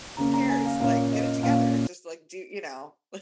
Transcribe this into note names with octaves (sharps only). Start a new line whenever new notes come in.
C#3 A#3 C#4 A#5
A#5
G#5
F5
A#2 A#3 C#4 F5
D#5
A#2 A#3 C#4 F5